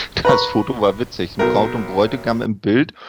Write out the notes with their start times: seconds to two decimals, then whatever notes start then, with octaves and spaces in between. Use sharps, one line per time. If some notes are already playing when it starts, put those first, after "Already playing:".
0.25 B4 A#5 C#6
1.39 B1 A#4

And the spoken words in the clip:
Das Foto war witzig. Ein Braut und Bräutigam im Bild